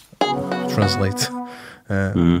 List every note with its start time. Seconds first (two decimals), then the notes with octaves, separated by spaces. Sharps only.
0.21 C#3 F#3 B3 G#4
0.52 F#4
0.82 B3 F#4